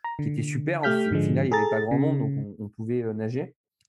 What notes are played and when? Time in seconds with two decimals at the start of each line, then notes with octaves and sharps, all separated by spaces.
0.04 A#5
0.19 D3
0.83 A3 G4 F6 G6 B6
1.11 G#2 D3 F3 G#3
1.52 G#4 A4 A#5 A6
1.91 C#3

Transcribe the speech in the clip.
qui étaient super. Au final, il n'y avait pas grand monde, donc on, pouvait euh, nager.